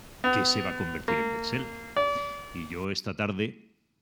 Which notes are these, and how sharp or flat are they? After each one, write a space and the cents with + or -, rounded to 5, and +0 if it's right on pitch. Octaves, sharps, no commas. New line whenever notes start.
B3 +35
A#3 -25
D5 -35